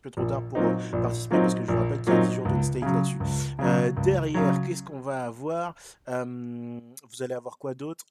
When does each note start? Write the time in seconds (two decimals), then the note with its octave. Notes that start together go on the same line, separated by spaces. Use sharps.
0.17 A#1
0.55 A#2 F#3 C4 D#4
0.93 A#1
1.31 A#2 F#3 C4 D#4
1.68 A#1
2.07 A#2 F#3 C4 D#4
2.45 C#2
2.82 C#3 F#3
3.20 C#2
3.59 C#3 F#3
3.97 C#2
4.34 C#3 F#3